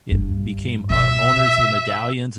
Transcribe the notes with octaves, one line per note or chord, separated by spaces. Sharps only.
G2
B2 E5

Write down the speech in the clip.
became uh, owners of the medallions.